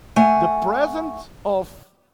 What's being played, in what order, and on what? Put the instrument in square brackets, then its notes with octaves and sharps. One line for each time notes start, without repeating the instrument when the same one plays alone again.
[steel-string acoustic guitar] A3 F#5 G#5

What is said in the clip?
the present of